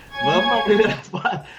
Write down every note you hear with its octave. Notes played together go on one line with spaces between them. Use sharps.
C#5 G#5 C#6 G#6